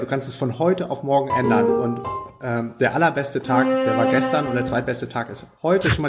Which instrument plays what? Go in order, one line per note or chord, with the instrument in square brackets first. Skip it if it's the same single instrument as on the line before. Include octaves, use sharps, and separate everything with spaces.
[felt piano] B5
A#3
G4
C6
[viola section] C4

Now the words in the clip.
Du kannst es von heute auf morgen ändern. Und ähm, der allerbeste Tag, der war gestern und der zweitbeste Tag ist heute schon mal